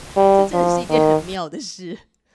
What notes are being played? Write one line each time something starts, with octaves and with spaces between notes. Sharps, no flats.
G3
F3
D#3